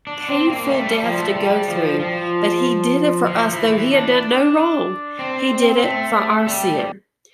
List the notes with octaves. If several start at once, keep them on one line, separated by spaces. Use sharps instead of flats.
D4
C4
A#3
G3
A3
G3
F3
A3
G3
F3
F3
F3
E3
E3
D4
C4
A3
G3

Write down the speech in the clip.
painful death to go through. But he did it for us, though he had done no wrong. He did it for our sin.